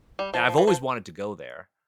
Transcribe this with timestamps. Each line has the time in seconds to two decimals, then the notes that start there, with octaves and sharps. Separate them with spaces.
0.19 G3
0.34 F3
0.48 F3
0.58 E3
0.67 F3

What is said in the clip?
I've always wanted to go there.